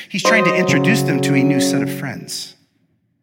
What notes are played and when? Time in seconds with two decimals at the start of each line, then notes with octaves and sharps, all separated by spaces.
0.25 F#3 C5 D#5
0.68 C#3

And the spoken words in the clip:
He's trying to introduce them to a new set of friends.